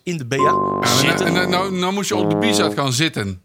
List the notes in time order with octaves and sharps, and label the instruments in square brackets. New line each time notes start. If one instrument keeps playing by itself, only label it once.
[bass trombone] G1 [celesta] F#4 C6
[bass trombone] G#2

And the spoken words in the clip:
in de BA Ja, zitten. nou, en nou, nou moest je op de B-side gaan zitten.